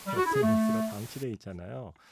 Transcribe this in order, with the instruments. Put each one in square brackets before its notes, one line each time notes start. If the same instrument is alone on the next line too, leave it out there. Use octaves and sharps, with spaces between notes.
[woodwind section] G3
F#4
E4
G#4
A3